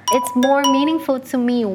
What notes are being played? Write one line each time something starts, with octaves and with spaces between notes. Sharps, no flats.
B5
C#5
B5